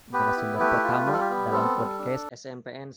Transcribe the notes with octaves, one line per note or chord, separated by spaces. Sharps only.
B3 G4 B4
E4
A3 G4 B4
F4
G3 G4
A4
G4
B3
C4 A4
G3
D4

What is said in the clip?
narasumber pertama dalam podcast SMPN